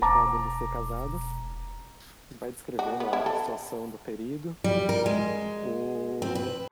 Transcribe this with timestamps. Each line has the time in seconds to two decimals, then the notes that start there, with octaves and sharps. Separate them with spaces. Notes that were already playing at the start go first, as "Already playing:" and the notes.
0.02 E1 A5 A#5 D6
2.79 F#4
3.00 B3
3.13 E4
3.26 A4
4.64 G3
4.89 A#4
5.06 G#3
6.22 C4
6.35 B4